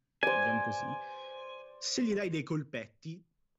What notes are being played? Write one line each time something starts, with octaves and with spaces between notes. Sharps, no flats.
C5 D5 G#5